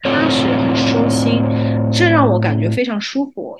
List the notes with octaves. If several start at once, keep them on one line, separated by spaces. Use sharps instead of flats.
A2 C4 F4 A4 C#5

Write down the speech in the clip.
踏实，很收心，这让我感觉非常舒服。